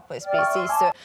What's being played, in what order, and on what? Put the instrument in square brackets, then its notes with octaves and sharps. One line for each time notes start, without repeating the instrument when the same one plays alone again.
[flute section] D5 G5 F6
[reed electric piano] E5 C#6
[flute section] C6 E6
[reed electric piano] G#5 [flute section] A5 D6